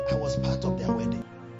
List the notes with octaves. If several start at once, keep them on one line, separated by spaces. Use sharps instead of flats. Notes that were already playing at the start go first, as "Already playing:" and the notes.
Already playing: C2 C#5
C2
C2
F#3
A#3